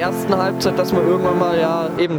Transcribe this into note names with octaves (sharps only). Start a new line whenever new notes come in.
C3 F3 A3
C3 F3 A3
C#3 F#3 A3
C#3 F#3 A3
D3 F3 A3
D3 F3 A3